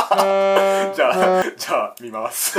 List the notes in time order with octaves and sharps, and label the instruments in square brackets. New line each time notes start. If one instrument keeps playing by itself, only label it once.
[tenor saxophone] G3
F#3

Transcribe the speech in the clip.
じゃあじゃあ見ます。